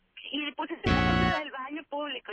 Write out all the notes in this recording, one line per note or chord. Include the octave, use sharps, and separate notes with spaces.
A#1 F2 G#2 C#5 E5 F#5